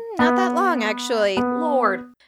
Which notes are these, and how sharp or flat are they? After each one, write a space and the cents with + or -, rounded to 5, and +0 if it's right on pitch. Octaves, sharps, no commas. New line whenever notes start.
B3 -10
B3 +0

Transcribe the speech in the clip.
Mm, not that long, actually. Lord.